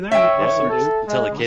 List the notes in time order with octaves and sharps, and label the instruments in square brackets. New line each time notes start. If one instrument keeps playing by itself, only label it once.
[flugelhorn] C#5 [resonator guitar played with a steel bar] E5 G5
[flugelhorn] A4
G#3